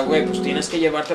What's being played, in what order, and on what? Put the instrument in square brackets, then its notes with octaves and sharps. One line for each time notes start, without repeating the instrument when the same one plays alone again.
[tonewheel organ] F#3 G#3 B3 F#4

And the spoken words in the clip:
güey, pues tienes que llevarte